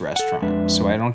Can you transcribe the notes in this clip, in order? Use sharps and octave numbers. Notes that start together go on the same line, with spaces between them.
A4 F#5
F2 G#3 D4 B4 E5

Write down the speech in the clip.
restaurant. So I don't